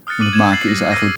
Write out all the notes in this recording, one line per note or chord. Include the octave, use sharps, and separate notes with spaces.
D#6 F6 F#6 A6 C#7
D6 D#7 F#7
G#6 E7
E6 A6 C7 F#7
A#6
E6 F6 A6 A#6 D#7